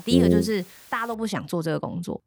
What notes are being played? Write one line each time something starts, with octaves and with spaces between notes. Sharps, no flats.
F2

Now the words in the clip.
第一个就是大家都不想做这个工作。